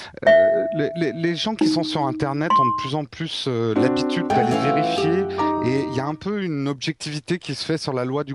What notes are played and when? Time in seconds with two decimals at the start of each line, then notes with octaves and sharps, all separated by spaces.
0.27 E5
1.61 D#4
2.50 C6
3.76 C4 D4 F#4
4.30 G#3 A3 F#5 G5
4.51 E3 C#4 F4
4.96 F#2 G4
5.38 D#4 A#5 D6